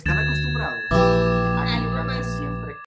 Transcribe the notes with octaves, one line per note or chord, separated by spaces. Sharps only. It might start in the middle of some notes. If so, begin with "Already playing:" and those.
D2 G#6 A6 E7
A#1 E3 G4 D6